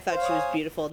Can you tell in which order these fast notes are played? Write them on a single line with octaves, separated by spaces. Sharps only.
C5 F5 C#5 D#6 G#5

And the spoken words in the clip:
thought she was beautiful in